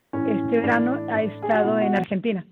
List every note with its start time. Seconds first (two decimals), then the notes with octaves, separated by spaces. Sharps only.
0.13 A2 E3 C#4
0.63 A2 E3 D4
1.14 A2 E3
1.42 G#4
1.53 F#4
1.64 B2 E4
1.81 F#4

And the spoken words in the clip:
este verano ha estado en Argentina,